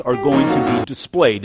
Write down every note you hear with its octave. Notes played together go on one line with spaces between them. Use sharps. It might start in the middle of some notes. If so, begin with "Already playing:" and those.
G4
F2 A#3 C#4 D#4
F#4 A4 F5
F#2 A2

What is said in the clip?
are going to be displayed.